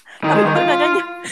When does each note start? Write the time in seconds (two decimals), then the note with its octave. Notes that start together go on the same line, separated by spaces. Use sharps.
0.24 D#3
0.35 G#3
0.45 D#3
0.56 F4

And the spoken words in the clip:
tapi kemarin nanyanya.